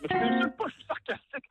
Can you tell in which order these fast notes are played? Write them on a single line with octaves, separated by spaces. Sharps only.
F#4 F4 A#3 C4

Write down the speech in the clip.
Mais je t'insulte pas, je suis sarcastique.